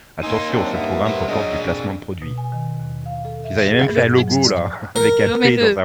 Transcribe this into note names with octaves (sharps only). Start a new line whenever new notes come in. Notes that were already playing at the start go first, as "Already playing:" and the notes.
A#3 D#4 G#5 C6 E6
F#3 C4 D4
G2 B3 E5
A#4 C5
F#3 D4 G#4 D#5
F2
B2
G#5
D#3
D#2
F5
A4
E5
G#4
G2
F#3
F3
D5
A#4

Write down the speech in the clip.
Attention, ce programme comporte du placement de produits. Ils avaient même Bah, fait un logo truc, là, avec un P le- dans un